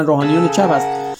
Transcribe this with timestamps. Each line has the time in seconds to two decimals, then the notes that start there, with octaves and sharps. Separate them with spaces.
0.21 C#3 A4 B5 E6
0.63 A#4 F#5 A5